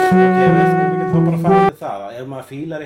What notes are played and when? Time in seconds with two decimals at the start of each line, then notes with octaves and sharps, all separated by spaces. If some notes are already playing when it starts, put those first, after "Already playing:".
Already playing: F#4
0.12 F#3
0.46 E3
1.13 E3
1.47 F#3 G4